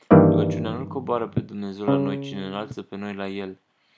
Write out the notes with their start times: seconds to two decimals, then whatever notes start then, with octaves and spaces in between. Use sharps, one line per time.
0.11 G2 D#3 E3 G3 A#3 D5
1.88 C#3